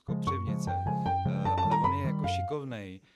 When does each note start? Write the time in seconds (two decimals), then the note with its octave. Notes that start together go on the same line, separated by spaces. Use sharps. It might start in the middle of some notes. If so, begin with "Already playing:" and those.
0.08 C#3 F3 G#3
0.27 F#2 C#6
0.47 C#3 F3 G#3
0.67 F#2 G5
0.86 C#3 F3 G#3 G#5
1.06 F#2 G5
1.25 C#3 F3 G#3
1.45 F#2 A5
1.58 A5
1.65 D#3 G3
1.71 A#5
1.84 F#2 B5
2.04 D#3 G3
2.24 F#2 F5